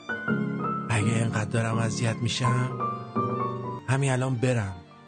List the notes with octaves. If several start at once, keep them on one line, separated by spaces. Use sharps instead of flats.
F#6
C#3 F3 G#3 F6
D#6
E6
C#3 F3 G#3 D#6
C#3 F3 G#3 C#6
B2 G3 C6
D#6
D6
B2 G3 D6
D6
C#6
B5